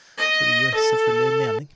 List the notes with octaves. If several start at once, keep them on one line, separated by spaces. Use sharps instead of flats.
D#5
A4